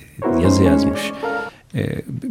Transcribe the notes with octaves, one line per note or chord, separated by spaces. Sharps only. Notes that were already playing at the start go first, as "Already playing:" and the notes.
B3 E4 F#4 A#4 C5 C#5
E2 A3 C#4 D#4 C5 C6
G#3 C#4
C#5 D5
A4 A#4 F5 F6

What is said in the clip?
yazı yazmış. E,